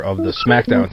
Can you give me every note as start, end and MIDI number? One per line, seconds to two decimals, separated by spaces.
0.18 0.29 64
0.36 0.45 88
0.49 0.61 69
0.67 0.83 59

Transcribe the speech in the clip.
of the SmackDown